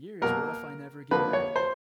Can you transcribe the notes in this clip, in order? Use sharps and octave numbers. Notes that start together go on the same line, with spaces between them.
B2 F#3 A#3 A#4
D3 F3 A#3 B4
C#5
C5